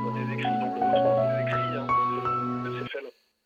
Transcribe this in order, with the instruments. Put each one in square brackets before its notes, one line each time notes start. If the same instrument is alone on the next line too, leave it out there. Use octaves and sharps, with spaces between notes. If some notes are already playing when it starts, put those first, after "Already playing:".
Already playing: [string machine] B2 A3 C#4 [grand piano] B5
[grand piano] F#5
F#5
C#5
C#5
[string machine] B2 B3 F#4 [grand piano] E5
[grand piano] E6
C#6
E6